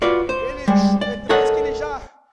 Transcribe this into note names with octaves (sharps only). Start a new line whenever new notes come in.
F4 F#4 B4 D5
C5
G3 G#3
D5
A4 A#4 C#5 D#5 F#5